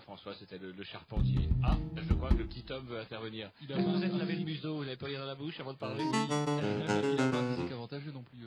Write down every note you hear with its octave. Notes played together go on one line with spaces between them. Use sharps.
G2 C3
D#2
C3
D#3 E3
D#2
E4 F4
C#3 F#3 G3 F4
A2
D#4
A3
D3
D3
G#2
G#2
C#3
C3
B2
F2